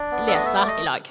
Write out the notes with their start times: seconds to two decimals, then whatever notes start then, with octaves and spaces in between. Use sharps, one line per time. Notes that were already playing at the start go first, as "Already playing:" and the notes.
Already playing: D4 D5
0.11 B3
0.28 E5
0.34 A3 D#5
0.46 E5
0.57 A3 D5
0.68 D#5